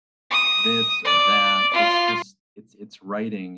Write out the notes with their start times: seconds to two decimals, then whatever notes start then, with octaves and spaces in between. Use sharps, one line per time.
0.31 D#6
1.05 D5
1.73 F4